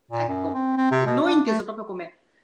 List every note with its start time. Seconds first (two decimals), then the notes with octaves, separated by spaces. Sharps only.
0.11 A#2
0.28 F#2
0.54 C4
0.77 C4
0.92 C3
1.06 B2
1.24 D4
1.47 A3